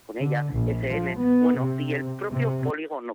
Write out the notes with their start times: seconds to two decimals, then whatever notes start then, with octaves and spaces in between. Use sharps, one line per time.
0.21 D3
0.54 A#1
0.89 F3
1.18 B3
1.58 C3
2.31 C3